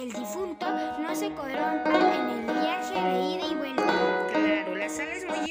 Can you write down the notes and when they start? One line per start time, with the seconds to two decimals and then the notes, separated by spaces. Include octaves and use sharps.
0.14 G#3
0.62 B3 D#4
1.08 D#3
1.54 B3 D#4
1.85 D#4
1.94 F#4
2.01 D#3 G#4
2.48 B3 D#4
2.95 F#3
3.42 D#4
3.78 G#4
3.88 F#3 B4
4.35 D#4
4.82 D#3
5.29 G#3 B3 D#4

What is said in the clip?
el difunto no se corrompa en el viaje de ida y vuelta. Claro, la sal es muy